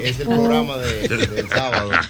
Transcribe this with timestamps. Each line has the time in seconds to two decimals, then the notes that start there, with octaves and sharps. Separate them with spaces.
0.27 A#3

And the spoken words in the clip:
Es el programa de, del sábado.